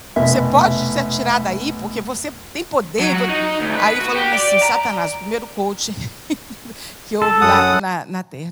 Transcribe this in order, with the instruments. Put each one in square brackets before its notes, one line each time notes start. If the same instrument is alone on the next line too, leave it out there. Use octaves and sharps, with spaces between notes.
[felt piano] F1 B2 [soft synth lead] E5
[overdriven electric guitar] F#3
F#4
D#4
D2
B4
F#4
G4
D5
A#5
[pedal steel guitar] A4
[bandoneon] F#2 F#5 D#6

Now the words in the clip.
você pode se atirar daí, porque você tem poder. Aí falando assim, Satanás, o primeiro coach que houve na, na, na, terra.